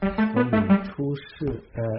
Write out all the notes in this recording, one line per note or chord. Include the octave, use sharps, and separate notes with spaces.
G3
A3
B3
A3
G3